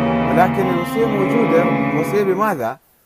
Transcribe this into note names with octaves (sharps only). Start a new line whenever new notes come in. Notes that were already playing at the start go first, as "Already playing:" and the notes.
Already playing: D#2 C#3 E3
A#3
C4
D2 C#3 E3
A#3